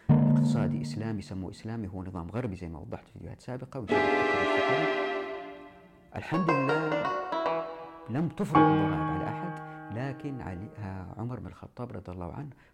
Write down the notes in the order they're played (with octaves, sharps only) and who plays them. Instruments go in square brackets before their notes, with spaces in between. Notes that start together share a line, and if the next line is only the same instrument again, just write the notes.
[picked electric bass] D3 G#3 A#3
[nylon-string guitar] B3 D#4 G#4 [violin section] D4 F4 [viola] G4 E5
[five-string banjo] C#5
C5
A#4
D4
F#4
E4
E3
[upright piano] D#3 G#5 C#6